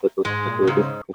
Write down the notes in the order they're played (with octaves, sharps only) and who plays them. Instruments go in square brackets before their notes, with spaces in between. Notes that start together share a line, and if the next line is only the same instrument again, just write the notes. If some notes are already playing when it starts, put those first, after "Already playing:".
[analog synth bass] G#2 [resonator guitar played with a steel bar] G#3
[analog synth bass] A#2
A#2
[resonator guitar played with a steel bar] G#2 [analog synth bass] C#3